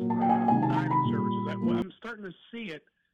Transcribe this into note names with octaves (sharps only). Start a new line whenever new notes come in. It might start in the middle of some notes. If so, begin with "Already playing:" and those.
Already playing: A#2 F#3 A#3
A5
G5
G#5
C3 D#3 G#3 G#5
A5
A#5
B5
A#2 G3 A#3
A2 F3 A#3